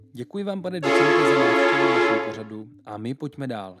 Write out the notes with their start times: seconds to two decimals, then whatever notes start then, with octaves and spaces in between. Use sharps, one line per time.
0.83 C#4 E4 F4 G#4 A4 C#5